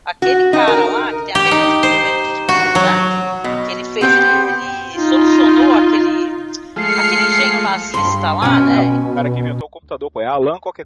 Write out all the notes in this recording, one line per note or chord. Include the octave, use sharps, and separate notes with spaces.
F#4
D#4
A#4
G4
D#4
C5
F#4
F#3
B2
B3 C4 G4 C5 G5
D#4 F4
F3 G#3 A3 F6 C7 C#7
G2 C6
B2 C#4 G5 G#5